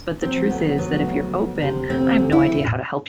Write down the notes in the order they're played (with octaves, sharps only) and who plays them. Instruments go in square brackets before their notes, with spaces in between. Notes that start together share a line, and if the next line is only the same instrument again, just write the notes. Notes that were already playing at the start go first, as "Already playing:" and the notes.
[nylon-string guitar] F#3 C4
D2 B3
F#3 B3
D2
D2
C3
D2 C4
D2
E4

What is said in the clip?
But the truth is that if you're open, I have no idea how to help